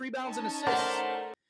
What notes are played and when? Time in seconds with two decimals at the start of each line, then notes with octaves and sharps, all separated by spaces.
0.24 C#4 D#4 A5
0.67 A3 A#4 C5 D5 F#5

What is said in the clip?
rebounds, and assists.